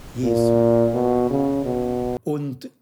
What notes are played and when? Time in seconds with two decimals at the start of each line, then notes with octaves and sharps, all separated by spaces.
0.23 A#2
0.94 B2
1.30 C#3
1.65 B2